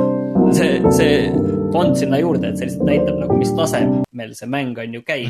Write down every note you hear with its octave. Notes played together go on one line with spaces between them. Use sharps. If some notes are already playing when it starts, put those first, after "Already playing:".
Already playing: C3 G3 D4 C5
C2 C3 F#3 A#3 D#4
D2 C3 F#3 A#3 D4 A4
G2 D#3 G3 A#3
C3 F#3 A#3 D#4 D5
F#2 D3 A3 C4 D#4
D#2 D3 F#3 A#3 C5
D5
C5
A#2 G3 D4 G4
C3 G3 D4